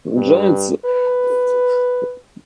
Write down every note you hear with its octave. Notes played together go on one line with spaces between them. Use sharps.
G2
B4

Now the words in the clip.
Giants, ну,